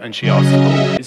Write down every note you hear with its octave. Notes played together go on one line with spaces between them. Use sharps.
C#3 F#3 C#4 D#5
E5